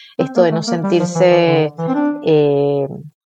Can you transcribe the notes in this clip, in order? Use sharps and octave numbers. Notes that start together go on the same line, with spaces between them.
C4
A#3
A3
A#3
G3
F3
E3
E3
D3
E3
C4
D4